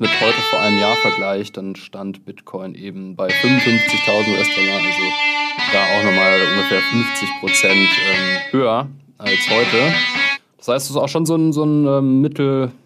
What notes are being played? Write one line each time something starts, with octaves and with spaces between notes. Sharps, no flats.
E4
F#4
G4
A4
C#4
D4
D4
B3
C#4
C#4
E4
D4
C#4
B3
G3
F#3
G3
B3
C#4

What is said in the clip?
mit heute vor einem Jahr vergleicht, dann stand Bitcoin eben bei 55.000 US-Dollar, also da auch nochmal ungefähr 50 Prozent ähm, höher als heute. Das heißt, es ist auch schon so ein, so ein ähm, mittel,